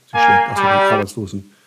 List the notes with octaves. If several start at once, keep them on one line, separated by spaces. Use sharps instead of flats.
A#3 F5 G#5
G3